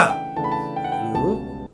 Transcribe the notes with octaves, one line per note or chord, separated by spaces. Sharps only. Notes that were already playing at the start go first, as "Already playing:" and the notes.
Already playing: C#3 E3 A3 D4 E5 F#5
G5
C#3 E3 A3 D4 A5
B5
A5
G5
F#5
G5
C#2 B2 G3 C#4 A5